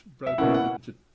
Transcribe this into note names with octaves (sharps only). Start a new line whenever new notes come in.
E5
B2 A#3 C#4 E4 F#5
F#5